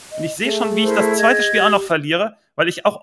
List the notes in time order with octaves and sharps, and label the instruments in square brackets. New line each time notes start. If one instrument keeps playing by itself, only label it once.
[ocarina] D#5
[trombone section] A3 [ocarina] G#4
[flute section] E4 A#4 C5
D#5 G#6
[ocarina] G4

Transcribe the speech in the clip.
und ich sehe schon, wie ich das zweite Spiel auch noch verliere, weil ich auch